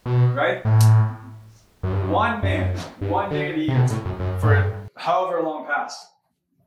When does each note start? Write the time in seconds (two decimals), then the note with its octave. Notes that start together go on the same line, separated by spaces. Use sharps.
0.06 B2
0.65 A2
1.83 F#2
1.92 G2
2.02 F#2
2.43 F#2
3.01 G2
3.31 D3
3.68 C3
3.76 B2
3.91 A2
4.05 F#2
4.20 F#2
4.43 A2
4.50 G2